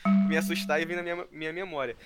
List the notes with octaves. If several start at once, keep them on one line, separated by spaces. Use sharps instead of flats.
G3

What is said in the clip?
a me assustar e vem na minha, minha memória.